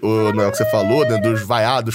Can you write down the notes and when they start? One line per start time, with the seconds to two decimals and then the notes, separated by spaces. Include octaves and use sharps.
0.14 E4
0.24 A#4
0.35 B4
0.46 C#5
0.57 D#5
0.78 E5
1.00 D#5
1.11 E5
1.20 D#5
1.32 C#5